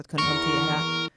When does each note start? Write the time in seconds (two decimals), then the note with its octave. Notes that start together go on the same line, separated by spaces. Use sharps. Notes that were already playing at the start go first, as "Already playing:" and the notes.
0.18 E2 A#4 C#6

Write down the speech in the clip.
att kunna hantera